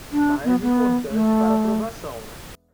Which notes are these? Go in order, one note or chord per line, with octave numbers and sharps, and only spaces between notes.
D4
B3
B3
A3